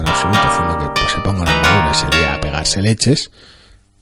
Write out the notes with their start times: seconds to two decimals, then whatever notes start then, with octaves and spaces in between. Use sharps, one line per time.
0.06 C3 G3 A#3
0.33 C#3 G3 A#3 D#4
0.96 D5 D#5
1.46 E3 D#4 B4 A#5
1.64 D#3 A#3 F4 C#5 F#5
2.12 A#4 C#5 F5 A5 A#5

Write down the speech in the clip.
en absoluto, haciendo que pues se ponga una armadura y se lía a pegarse leches,